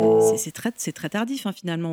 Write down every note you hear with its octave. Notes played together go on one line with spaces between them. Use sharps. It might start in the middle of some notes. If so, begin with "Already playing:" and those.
Already playing: A2 E3 A3